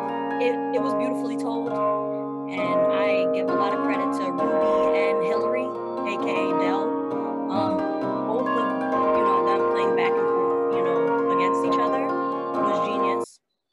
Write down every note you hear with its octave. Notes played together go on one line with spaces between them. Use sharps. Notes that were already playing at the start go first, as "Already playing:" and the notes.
Already playing: C#3 G3 A#3 G#5
A#5
G#5
C#3 G#3
G5
C#3 G#3 F5
C3 D#3 G#3 D#5
C#3 G#3 F4
C#4
C#4
C4
D#3 G3 A#3 C4
C4
C4
A#2 G#3
A#3
C4
C#3 G3 A#3 C#4
D#4
D#4
C#4
C#3 G3 A#3
D#4
G4
C3 G3 A#3
C5
C#5
F5
G5
G5
A#2 G#3 C5
A#4
F4
G4
F4
G4
A#4
G4
C#3 G3 A#3 G4
F4
G#4
G4
D#5
C#3 F3 A#3 C#5
C#5
A#4
A#4
C5
C#3 F3 G#3 C5
G4
F4
C#4
A#2 G#3 C4
C4
A#3